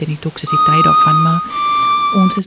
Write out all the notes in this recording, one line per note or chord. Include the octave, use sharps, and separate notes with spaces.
D#6
D6